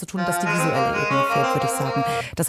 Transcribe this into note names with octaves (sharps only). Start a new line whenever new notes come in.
F3
F3
G#3
C4
A#3
G#3
C#4
A#3
C4
A#3
C4
A#3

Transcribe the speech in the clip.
zu tun, dass die visuelle Ebene fehlt, würde ich sagen. Das